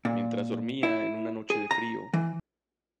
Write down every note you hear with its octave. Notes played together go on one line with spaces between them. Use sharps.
A#2
E4
G#4
A#5
E3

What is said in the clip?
mientras dormía en una noche de frío,